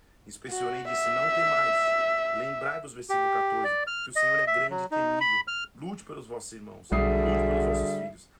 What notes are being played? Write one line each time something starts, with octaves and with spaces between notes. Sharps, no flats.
F#4
E5
G4
D5
F6
D#5
E5
F#3
D#4
B5
F6
B1 D3 G3 F#4 G#4 E5 D#6 C7